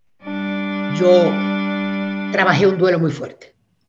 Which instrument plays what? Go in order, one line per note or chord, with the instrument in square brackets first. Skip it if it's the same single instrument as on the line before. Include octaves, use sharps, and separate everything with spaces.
[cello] G3 D4